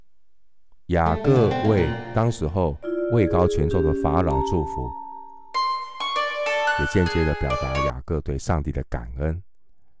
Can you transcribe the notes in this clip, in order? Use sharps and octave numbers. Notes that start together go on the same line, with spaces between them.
A3
D3
B2
C4
A#3
A#2
E4 F4 D5
G#4
C#4 G4
A5 A#5
C6
C#6
D5
A4
F#6
G#4
D5
C#5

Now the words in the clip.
雅各为当时候位高权重的法老祝福，也间接的表达雅各对上帝的感恩，